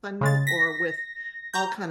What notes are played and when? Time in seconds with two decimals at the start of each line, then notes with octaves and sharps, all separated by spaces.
0.21 C#3 G#3 A6
0.47 A#6 B6
1.53 A#5 G6